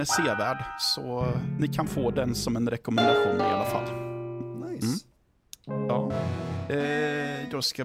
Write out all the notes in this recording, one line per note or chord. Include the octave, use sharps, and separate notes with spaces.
G5 A#5 D#6 E6 F#6 G6
C#3 F3 F#3 A3
G1 F#3 G#3
D4 G#4 A#4 F5
G3
B2 F4
C#3 G#3 C5
F#2 B2 E3 E5
B3 A#6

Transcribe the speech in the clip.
är sevärd. Så ni kan få den som en rekommendation i alla fall. Nice. Mm. Ja. Eh, då ska